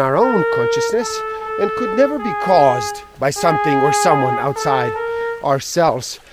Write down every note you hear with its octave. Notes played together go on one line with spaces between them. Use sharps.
A#4
A4
A4
G#4
G#4
A4
A#4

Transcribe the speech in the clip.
our own consciousness and could never be caused by something or someone outside ourselves.